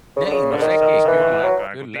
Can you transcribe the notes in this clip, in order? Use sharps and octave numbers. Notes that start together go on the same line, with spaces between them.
C#3
D3
C#3
D3
D#3
E3
F#3